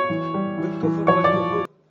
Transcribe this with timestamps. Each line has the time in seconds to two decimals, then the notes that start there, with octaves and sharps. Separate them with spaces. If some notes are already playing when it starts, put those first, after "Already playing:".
Already playing: C#5 C#6
0.10 E3
0.34 G3
0.58 E3
0.83 E3
1.07 F3 C#5 C#6
1.24 D5 D6
1.33 F3